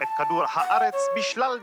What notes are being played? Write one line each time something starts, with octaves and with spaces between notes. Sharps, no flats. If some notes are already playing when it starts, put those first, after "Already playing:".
A5
F#5
C#5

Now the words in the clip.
את כדור הארץ בשלל